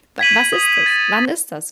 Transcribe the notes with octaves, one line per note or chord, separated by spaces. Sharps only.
G#6 B6 D#7 F#7
D#6
A6 D#7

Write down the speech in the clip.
Was ist das? Wann ist das?